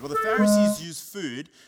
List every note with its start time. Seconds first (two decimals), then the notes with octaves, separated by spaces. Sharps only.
0.13 A4
0.38 G#3